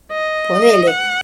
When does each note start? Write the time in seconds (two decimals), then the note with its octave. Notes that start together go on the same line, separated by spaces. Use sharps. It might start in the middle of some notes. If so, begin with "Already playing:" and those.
0.12 D#5
0.87 F#5